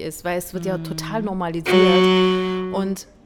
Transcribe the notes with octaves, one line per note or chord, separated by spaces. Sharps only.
F#3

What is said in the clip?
ist, weil es wird mhm. ja total normalisiert. Und